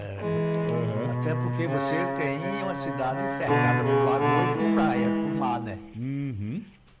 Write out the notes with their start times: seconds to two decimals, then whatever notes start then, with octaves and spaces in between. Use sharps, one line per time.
0.19 E3 G#3
0.92 B2
1.65 C#3
2.38 C#3
3.11 C#3
3.48 B2 D3
3.84 C#3
4.21 B2 D3
4.57 E3 G#3
4.94 E3 G#3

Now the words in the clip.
É, uhum. Até porque você tem uma cidade cercada por lagoa e por praia, por mar, né? Uhum.